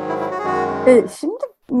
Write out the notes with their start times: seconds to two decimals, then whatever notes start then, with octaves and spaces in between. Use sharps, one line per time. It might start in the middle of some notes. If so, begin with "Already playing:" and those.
Already playing: G#2 D#3 F#3
0.09 E4
0.20 E4
0.31 F#4
0.39 G#4
0.42 F#2 D#3 G#3 F#4